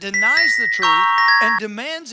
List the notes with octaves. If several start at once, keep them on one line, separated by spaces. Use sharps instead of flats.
B6
A#6
A#5 C#6 E6 G6
A#6
G#6